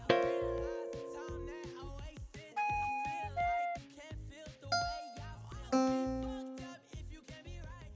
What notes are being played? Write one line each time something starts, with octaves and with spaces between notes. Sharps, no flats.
F4 A#4 C5 C#5 E5
G#5
F5
F5
C4